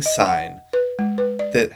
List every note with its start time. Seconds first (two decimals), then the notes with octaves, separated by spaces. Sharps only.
0.06 D#5
0.26 F#5
0.73 B4
0.99 G#3
1.18 B4
1.39 D5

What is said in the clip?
sign that